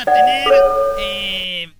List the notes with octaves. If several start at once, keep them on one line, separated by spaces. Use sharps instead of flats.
D5 F#5
A4 C#5